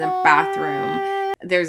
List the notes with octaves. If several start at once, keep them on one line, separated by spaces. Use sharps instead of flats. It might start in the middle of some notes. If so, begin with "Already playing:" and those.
Already playing: F#4
G4